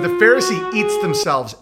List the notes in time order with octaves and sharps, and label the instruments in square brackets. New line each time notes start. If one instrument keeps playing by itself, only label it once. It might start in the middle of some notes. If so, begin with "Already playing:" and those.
Already playing: [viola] F4
F#4
G#4